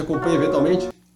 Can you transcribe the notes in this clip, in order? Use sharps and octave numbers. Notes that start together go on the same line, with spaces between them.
F#4
F#3 F4
A#2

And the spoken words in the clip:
acompanha eventualmente,